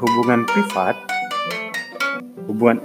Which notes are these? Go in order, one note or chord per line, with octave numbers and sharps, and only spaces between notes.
B5
D5
A#4
B4
F#5
D5
A3
A#5
C#4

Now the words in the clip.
hubungan privat, hubungan